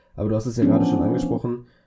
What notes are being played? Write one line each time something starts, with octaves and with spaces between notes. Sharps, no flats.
E3 F3 B3 C#4 D4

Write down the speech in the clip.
aber du hast es ja gerade schon angesprochen.